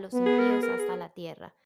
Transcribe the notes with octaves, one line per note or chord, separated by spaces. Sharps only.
B3
G#4
A#4
G#4
A#4
G#4